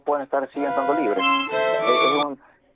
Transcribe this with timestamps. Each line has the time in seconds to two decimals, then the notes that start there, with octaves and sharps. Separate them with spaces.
0.58 B4 F5
1.18 C#4 C6 E6
1.51 A4 C5 E5
1.81 E3 C#6 D6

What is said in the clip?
pueden estar siguen estando libres. Eh, es un